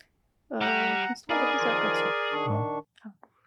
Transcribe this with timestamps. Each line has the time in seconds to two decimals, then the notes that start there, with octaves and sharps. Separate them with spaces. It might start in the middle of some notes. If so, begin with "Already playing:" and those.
0.61 G3 G4 F#5 A#5
1.29 B3 D#4 G#4 A#4 D5 G#5 B5
1.60 D#3 F3 C6
2.33 D#3 D4 C#6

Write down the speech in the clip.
Ա, ինձ թվում է դեպի զարգացում։ Հա։ Հա։